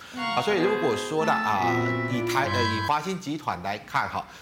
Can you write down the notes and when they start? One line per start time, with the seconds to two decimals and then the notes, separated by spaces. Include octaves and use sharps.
0.17 F5 F#5 A#5 C#6 F6
0.54 B2 B3 G#4 C5
1.18 A3 A5 E6 A6
1.59 A#2 B3 C4 F4 F#4 E5
2.13 D4 E4 F4 D5
2.42 G2 E4 B5 C6 G6 G#6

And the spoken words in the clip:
嗯。好，所以如果说了啊，以台呃以华兴集团来看哈，